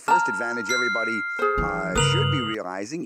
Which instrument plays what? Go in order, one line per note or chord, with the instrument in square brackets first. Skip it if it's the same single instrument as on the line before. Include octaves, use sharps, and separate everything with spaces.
[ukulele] A5 A#5 [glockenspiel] F6
[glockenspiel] F6 C7
[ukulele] G#4 C5
[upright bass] E3 F3
[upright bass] G2 C#3 [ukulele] A#4 B4 [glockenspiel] D#6 F7 F#7